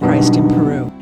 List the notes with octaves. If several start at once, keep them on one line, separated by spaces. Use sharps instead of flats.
F#2 B2 G3 B3 D4 D#4